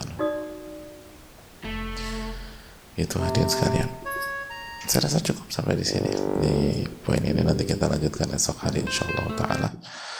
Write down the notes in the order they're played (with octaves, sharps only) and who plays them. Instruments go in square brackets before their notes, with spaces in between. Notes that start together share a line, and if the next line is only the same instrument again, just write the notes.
[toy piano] D#4 F#4 D5 D#6
[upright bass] F1 [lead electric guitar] A3
[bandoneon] C3
C#5
A#5
[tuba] G1
G2
[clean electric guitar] C2
C5
C5
A3
C4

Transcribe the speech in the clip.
anhu. Itu hadirin sekalian. Saya rasa cukup sampai di sini. Di poin ini nanti kita lanjutkan esok hari insyaallah taala.